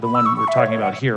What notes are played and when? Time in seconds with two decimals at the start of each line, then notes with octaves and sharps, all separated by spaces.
0.03 B5
0.15 E6
0.26 C#6
0.37 C#6
0.48 E5
0.59 C#5
0.70 C#5
0.81 F#5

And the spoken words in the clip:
the one we're talking about here,